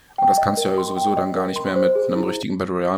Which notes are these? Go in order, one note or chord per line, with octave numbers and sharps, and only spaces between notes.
G5
D#5
A#4
C6
G5
D#5
A#4
C6
C5
G#4
E4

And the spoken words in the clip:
Und das kannst du ja sowieso dann gar nicht mehr mit einem richtigen Battle Royale